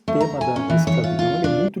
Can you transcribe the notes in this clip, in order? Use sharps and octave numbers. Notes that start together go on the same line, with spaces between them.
A3
A#5
G#5
C#4
E3
C#5
F4
F4
D4